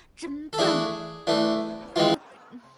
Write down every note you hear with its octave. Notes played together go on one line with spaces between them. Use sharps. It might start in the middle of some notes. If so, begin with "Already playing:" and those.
A4
E3 A3 D4 G#4
E3 A3 D4
E3 G#3 C4 F4